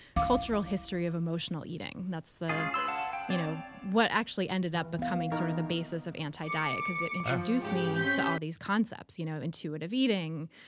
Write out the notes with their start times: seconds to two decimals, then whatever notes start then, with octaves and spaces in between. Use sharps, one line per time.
0.16 E4 F5 D6
2.49 G#3 C#4 F4 G#4
2.74 B4 C#5 C6 E6
2.88 F5 F#5 A5
3.13 G5
3.30 C4 C#5 D5
4.75 E3
4.99 B3 F5
5.31 E3 D#4 A#4
6.47 D6 C#7
7.28 F3
7.62 G#2 C#3 G4
7.98 C4 C#4 G6 B6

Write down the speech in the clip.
cultural history of emotional eating. That's the you know, what actually ended up becoming sort of the basis of anti diet because it introduced wow. me to all these concepts, you know, intuitive eating,